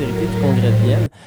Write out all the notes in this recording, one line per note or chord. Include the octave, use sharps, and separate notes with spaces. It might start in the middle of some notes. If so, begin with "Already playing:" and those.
Already playing: A2 F#3 A#4
A2 G3 C5